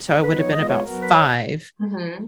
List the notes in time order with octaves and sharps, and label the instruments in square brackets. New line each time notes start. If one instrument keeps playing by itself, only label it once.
[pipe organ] F3 B3 D#4 [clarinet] B4
[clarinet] C#5
[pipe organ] G#3 B3 F4 [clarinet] D#5
[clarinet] C#5
[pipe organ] F#3 B3 F#4 A#4
[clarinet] B4
C#5